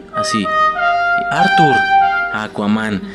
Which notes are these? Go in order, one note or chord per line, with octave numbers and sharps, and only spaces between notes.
D#5
D#5
F5
G5
G5
F5